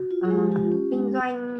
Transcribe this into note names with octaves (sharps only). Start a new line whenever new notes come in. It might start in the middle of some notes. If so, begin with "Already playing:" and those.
Already playing: F#4
F4
G#4
G#3 G4
F4 G4
C#4
G#3